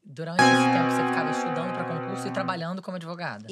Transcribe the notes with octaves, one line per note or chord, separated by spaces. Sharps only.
B2 C4 G#5